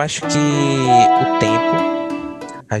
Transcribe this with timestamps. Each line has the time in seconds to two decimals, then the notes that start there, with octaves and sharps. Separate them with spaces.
0.22 E3 D4
0.54 E3 E4
0.84 B3
1.16 G3
1.47 D4
1.78 D4
2.10 D4
2.41 B4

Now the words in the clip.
acho que o tempo, a